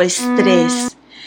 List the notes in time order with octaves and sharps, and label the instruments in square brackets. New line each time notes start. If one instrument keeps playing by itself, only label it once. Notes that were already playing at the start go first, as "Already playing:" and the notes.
[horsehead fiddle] B3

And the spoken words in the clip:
estrés.